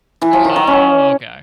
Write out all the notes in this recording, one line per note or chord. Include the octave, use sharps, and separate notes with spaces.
E3
F3
D#3
D#3
C#4